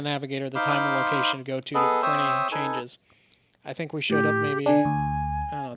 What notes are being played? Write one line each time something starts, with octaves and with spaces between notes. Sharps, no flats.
D#4 C5 F5 B5 C6 D6
B3 G#4 A4 B4 D#5
C4 C5 C#5 E5 D#6 E6
D#4 A4 B4 G#5
A2 G4
D3 D4 G#5
D2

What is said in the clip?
navigator the time and location to go to for any changes. I think we showed up maybe I don't know